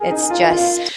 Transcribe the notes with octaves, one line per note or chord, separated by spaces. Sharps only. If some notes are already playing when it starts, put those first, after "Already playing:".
Already playing: G#4 A#4 G#5
D#4
F4
D#5
F4 F5